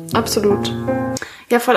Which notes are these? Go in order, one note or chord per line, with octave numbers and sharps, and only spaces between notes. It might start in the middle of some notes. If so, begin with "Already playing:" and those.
Already playing: E3
F1
A#2
C4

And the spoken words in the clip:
Absolut. Ja, voll.